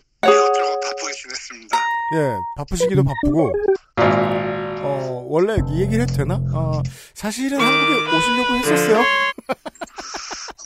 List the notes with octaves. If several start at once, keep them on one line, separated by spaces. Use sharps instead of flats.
G#4 C#5 F#5
A#5
B4
C#3
A#5
D4
C#5
G#4
G4
G#1 A#2 F#4 D5
F1 C4
D#3 D6
B4
D3 F3
C#5 C6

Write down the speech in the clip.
이것저것 바쁘게 지냈습니다. 예, 바쁘시기도 바쁘고, 어, 원래 이 얘기를 해도 되나? 어, 사실은 한국에 오시려고 했었어요.